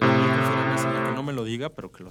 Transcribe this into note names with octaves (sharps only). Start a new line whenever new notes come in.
A2 C3